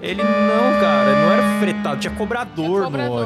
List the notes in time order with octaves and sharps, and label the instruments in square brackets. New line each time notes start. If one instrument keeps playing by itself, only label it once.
[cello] G#3 [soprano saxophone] D5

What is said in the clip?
Ele não, cara, não era fretado, tinha cobrador, Tinha cobrador.